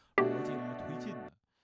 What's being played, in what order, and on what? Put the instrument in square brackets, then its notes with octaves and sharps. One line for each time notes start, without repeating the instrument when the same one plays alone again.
[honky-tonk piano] B2 A3 D4 F#4 [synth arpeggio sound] G4